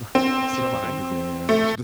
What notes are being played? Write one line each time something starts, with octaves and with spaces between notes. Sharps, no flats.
C4
A3